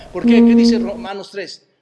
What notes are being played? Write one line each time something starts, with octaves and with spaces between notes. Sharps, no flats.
A#3